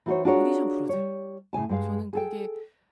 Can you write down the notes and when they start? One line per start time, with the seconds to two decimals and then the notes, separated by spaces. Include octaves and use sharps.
0.06 E3 D#4 F#4 A4 C5 C#5
0.25 D4 F4 F#4 G#4 A#4 C#5
0.89 G3 C#5
1.53 A2 C#3 G#5 A5
1.69 G2 G#3 F5
2.13 G#4 A4 G5